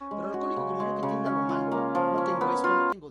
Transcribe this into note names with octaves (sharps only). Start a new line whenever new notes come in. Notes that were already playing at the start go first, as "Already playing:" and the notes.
Already playing: C#4
G#3
F#4
C#3
G#3
C#3
C#4
F4
A#3
F3
C#4
B3
F4